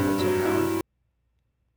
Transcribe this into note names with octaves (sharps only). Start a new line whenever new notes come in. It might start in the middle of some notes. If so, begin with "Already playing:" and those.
Already playing: G2 C4 D4
F#3
E4